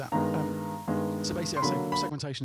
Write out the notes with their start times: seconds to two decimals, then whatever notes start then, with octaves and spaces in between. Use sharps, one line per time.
0.12 G2 D#3 G#3 B3 A#5
0.87 G2 D#3 G#3 B3
1.57 C6
1.62 D3 F#3 A#3 B5
1.92 B5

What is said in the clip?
that. Um, so basically, I say segmentation